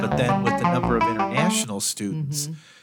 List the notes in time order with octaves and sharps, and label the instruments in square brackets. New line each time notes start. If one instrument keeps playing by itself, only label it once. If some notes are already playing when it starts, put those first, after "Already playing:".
Already playing: [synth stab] G3
D2
G3
C#4
F3
A#1
E4
G3
A3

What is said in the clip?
but then with the number of international students, mm-hmm.